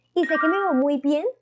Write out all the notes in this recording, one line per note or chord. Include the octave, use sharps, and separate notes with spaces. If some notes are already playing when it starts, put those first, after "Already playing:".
A#6
G6
D6
F6